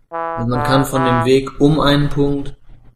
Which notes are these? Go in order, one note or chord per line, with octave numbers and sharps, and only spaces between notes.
E3
D3
E3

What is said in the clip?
Und man kann von dem Weg um einen Punkt